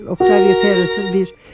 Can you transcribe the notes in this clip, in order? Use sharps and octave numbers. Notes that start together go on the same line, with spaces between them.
F#4 A#4 A#5 A#6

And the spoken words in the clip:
Octavia Ferras'ın bir